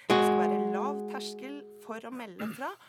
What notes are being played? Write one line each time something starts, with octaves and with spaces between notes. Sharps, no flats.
G#3 F#4